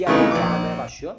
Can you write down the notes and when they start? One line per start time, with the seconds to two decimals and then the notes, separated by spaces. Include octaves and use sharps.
0.07 C#3 E3 G#3 A3 B3 D#4
0.31 A#1 D6